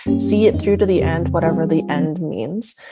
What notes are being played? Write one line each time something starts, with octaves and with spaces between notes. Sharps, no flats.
G2 G3 A#3 C#4 G4
F2 D#3 G#3 D#4
F2 C#3 F3 C4 G4
G3 C4 F4 G#4
F3 C4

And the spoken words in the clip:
see it through to the end, whatever the end means.